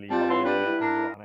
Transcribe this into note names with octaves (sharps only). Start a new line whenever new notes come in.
G3 C4 F4 A5
E3 C#5 F#5 C6
G3 D4 B4
E4
D4 A#4